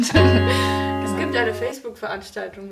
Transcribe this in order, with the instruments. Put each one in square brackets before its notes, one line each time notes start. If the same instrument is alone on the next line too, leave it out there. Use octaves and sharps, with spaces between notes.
[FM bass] F#2 [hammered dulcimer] G#3 [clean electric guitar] C#4 [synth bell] F#4 F7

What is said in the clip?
genau. Es gibt eine Facebook-Veranstaltung.